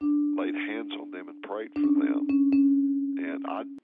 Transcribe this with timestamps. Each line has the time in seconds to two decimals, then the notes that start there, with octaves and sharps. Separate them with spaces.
0.01 D4
1.76 D4
1.84 C#4
2.29 C#4
2.53 C#4